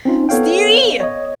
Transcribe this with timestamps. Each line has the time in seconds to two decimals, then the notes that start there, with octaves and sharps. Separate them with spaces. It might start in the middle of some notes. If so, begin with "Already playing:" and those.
0.05 C4 C#4 D#4 F4
0.29 B3 A4 C#5 F5 G5
1.00 C#5 D#5